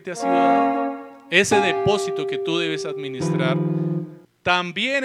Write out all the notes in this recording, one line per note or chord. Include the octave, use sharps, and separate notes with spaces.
A#3 C#4
G4 F5 G#5
D#3 F3 B4